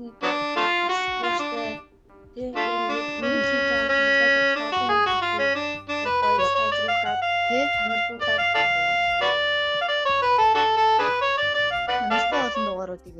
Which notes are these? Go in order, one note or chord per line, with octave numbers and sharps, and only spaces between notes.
F#3 B3 D4
A3 D4 F4
F#4
F4
D4
D4
A3 D4 F4
D4
C#4
C#4
D4
F#4
G#4
F#4
F4
C#4
D4
D4
B4
B4
C#5
C#5
D5
F5
F#5
F5
F5
D5
F5
A4 D5 F5
F#4 B4 D5
F5
D5
C#5
B4
A4
D4 F#4 A4
A4
D4 G#4 B4
C#5
D5
D5
F5
B4 D5 F#5
A4 D5 F5
F#4 B4 D5
C#5